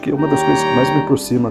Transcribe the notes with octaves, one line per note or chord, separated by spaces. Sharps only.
D#2 G4 C#5 G5 A#5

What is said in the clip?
que é uma das coisas que mais me aproxima